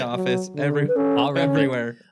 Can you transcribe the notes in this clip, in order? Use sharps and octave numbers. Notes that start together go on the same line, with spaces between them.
F#3
D3
B4
C#4 A4
C#4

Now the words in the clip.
office, every it. everywhere.